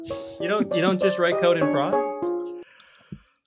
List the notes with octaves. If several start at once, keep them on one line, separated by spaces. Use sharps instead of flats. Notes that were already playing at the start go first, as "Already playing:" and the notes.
Already playing: E4
A#4 C#5
G4 D5
C#5 D5
C5 D5
G4 D#5
D4 C#5
G#4 C#5
F4